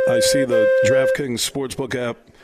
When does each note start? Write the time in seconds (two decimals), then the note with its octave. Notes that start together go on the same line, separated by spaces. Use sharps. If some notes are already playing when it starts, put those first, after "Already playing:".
Already playing: C5
0.51 C5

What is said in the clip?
I see the DraftKings Sportsbook app